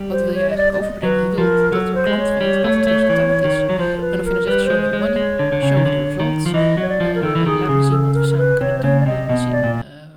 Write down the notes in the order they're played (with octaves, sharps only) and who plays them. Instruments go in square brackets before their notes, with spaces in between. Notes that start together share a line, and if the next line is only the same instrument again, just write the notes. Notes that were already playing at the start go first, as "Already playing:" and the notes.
Already playing: [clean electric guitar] G3
[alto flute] C5
C#5
D#5
D5
D5
D#5
[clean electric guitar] F#3 [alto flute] B4
[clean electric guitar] F3 [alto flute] A#4
[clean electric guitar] F#3 [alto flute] A4
[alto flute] C5
[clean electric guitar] G#3
[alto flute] C#5
[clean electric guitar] G3
A3
A3
E3
D#3
F#3
[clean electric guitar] F3 [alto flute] C5
[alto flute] A#4
B4
A#4
[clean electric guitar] G3 [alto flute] B4
[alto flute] C5
[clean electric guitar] G#3
[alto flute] C5
[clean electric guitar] G#3
[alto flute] C#5
[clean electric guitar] G#3
D3
D3
C#3
D#3
D3
D#3
F3
[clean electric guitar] E3 [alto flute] D#5
[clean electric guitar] F#3 [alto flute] C#5
[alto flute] D5
[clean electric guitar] F3
[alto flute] A#4
[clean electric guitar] D#3 [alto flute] A4
[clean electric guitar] E3
[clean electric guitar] D#3 [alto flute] G#4
[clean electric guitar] C#3 [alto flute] G#4
[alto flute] A4
A#4
A#4
B4
[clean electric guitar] C3 [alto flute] C#5
[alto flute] C5
[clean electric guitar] C#3 [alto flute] C#5
[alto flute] D5
[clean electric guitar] C3 [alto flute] D#5
[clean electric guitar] B2 [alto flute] D#5
[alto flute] D5
[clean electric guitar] A#2